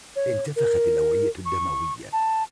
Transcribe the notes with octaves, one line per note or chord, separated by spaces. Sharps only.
C#5
A#4
C#6
A5